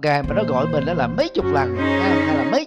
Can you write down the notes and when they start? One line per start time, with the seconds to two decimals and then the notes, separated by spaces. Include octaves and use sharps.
0.24 A#1 E3 C5
1.40 F#2 F#3 C#4 F#4
1.76 C#4 D#4 G#4 C5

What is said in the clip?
ngày mà nó gọi mình đó là mấy chục lần hay là mấy